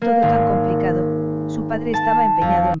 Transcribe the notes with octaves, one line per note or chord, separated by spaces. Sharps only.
A#3
G#1
A5
F2